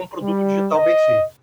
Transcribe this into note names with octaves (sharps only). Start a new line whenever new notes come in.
G3
D#5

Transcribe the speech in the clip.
um produto digital bem feito.